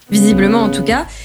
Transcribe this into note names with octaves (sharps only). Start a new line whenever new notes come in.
C#3 B3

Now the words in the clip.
visiblement en tout cas.